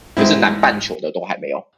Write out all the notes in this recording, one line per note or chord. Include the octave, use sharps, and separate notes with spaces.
G#2 E3 G#3 C4 E4